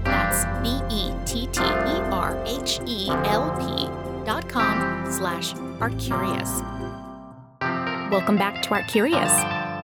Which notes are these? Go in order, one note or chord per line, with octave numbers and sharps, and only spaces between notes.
G2 E3 A#3 D4 G4
C2 C3 F3 A3 D4 F4
D2 D3 F3 C4
C3 E3 G3 C4 G4
C3 G3 A#3
C3 F3 C4 G4
A#4
E5
F5
F5
A5
A#5
G2 D3 F3 A#5
A5
G5
A5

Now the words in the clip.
That's B-E-T-T-E-R-H-E-L-P dot com slash artcurious. Welcome back to Art Curious.